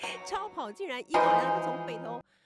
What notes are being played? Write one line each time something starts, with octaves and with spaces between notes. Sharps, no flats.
F#3
E3 F3 G#3 D#4